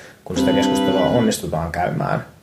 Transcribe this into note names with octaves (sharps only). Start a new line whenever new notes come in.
G2 C4 D4 B4